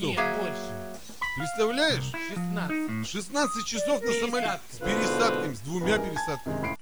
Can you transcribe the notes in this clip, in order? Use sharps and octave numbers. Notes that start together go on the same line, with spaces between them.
F#3 A#3 G#4 E5
B5
F5
C2
E4
F3
D#4
A2
D#6
D5
A#4
F5
G#2 B2 D3 C4 F4 B4
F1 C2 G#2 E3 B4
G3 D#4 G#4 A#4 G#5
G#5 A5 G#6
C3 D#3 G#3
C#2 A2 B5 C7 D7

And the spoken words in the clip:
Нет, больше. Представляешь? 16. 16 часов на самолете с пересадками, с двумя пересадками.